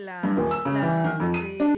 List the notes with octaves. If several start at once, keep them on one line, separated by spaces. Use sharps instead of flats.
G2
D#1
E6
C#3
E3
D#3
F2
D#7
D4